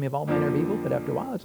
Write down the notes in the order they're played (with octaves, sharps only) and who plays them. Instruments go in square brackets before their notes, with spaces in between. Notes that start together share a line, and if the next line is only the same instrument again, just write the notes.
[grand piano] F2 D3 F3 A#3 D4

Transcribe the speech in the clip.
me of all manner of evil. But after a while, it's